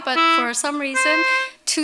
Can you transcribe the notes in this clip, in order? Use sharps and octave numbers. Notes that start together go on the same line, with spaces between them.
E4
C5